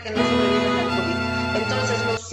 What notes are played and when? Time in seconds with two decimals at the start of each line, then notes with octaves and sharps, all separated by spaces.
0.14 E2 B2 A3 G#4 B4
0.88 B2 A3 F5 A5
1.63 A2 G#3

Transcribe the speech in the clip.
que no sobrevivan al COVID. Entonces, los